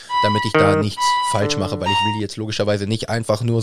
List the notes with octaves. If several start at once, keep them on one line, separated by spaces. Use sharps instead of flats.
B5
D#3
B5
D3
A#5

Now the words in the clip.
damit ich da nichts falsch mache, weil ich will die jetzt logischerweise nicht einfach nur